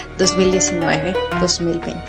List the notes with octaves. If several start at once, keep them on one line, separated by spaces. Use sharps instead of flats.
D4
D4
C#4
B4
F3